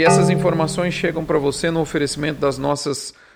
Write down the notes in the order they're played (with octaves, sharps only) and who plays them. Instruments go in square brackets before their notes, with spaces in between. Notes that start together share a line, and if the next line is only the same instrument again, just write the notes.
[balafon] D3 F#3 G4 F5 G5 A5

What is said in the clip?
E essas informações chegam para você no oferecimento das nossas